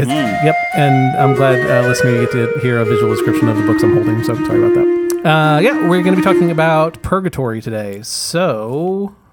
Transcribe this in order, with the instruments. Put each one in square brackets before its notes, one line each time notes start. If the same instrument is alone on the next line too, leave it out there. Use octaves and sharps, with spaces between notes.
[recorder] F5
D#5
F5
F#5
G#4
F#4
D#5
D5
B4
B4
A#4
G#4
A#4
A#4
G#4
F#4
F4
D#4
D4
D#4
F4
D#4
D#4
D#4
F4
D4
D#4
D#4
D4
D#4
F4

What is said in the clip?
It's, Mm-hmm. yep. And I'm glad, uh, listener, you get to hear a visual description of the books I'm holding. So sorry about that. Uh, yeah, we're going to be talking about Purgatory today. So